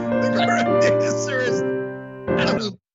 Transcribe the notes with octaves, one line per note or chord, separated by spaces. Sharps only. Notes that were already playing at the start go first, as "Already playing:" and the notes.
Already playing: A#2 A#3 D4
C5
F5
A#2 G3 D4 D5
C3 G3 C4
C2 C3 F3 A#3 D4 C5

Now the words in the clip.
The right. correct answer is I don't I mean.